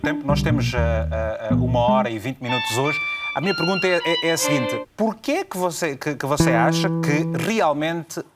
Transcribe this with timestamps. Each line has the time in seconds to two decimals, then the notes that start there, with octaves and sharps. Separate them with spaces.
0.04 D4
0.29 C2 D3 G3
0.49 A#1 B2 A#3
0.77 D#2
1.51 C2 A#2 E3 B3
1.88 G#3
2.44 A5 C#6
2.83 D6
3.44 F6
4.02 B5
4.38 D4 C5
6.40 E3